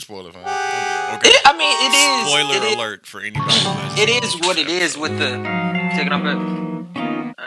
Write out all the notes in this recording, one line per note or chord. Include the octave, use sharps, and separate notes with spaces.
G4 G#4 F#5
G4 A#5 C#6
G#4
D2 A2 C#3 F3 A5 C#6
G3 G4 D6
B5
G#2 F#4
F3 F#3 D#4 F5
F5 A5
E3 A#3 D#4
D#3 A#3 B3 C#4 D#4 F4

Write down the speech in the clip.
spoil it, man. I'll be alright. Okay. It, I mean, it is. Spoiler it is- alert for anybody who hasn't. It seen is most what it recent is with the. You taking off it? All